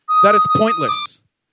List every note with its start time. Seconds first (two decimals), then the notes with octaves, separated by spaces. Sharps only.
0.09 D#6
0.29 D#6
0.49 D#6
0.69 D#6
0.88 D6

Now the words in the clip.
that it's pointless.